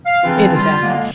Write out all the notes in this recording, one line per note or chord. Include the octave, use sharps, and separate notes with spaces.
F5
C#3 E3 F3 C4 D4 F4
G3 F4
D3 G#3 A#3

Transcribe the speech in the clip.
Y entonces, ajá.